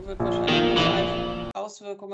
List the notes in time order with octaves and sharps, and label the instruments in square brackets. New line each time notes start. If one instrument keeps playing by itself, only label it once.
[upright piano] A#1
[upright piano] A#2 A#3 [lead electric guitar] D#3
[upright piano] A#1 [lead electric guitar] E3